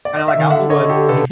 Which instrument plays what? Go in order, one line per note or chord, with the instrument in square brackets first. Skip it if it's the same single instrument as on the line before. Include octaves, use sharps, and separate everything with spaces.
[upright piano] D5
D#5
E5
[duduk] D#3 [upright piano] F5
[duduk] D3 [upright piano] E5 F#5
[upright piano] C#5 D#5
G4 A4
A4 B4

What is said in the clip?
of like out in the woods, and he's